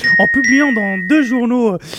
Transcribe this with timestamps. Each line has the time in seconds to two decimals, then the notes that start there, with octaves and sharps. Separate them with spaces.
0.04 A#6
0.44 B6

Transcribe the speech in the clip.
en publiant dans deux journaux euh,